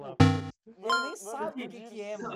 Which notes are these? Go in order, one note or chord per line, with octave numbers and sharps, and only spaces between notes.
G2 D#3 C4
C6 F6